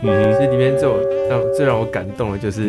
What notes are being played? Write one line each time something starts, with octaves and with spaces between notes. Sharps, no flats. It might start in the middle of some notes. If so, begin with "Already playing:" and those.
G4 C#5